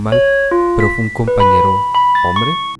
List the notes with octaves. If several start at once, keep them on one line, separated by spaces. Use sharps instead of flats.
C#5
F4
B6
B4
B5
B5
A6
C#6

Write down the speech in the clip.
mal, pero fue un compañero hombre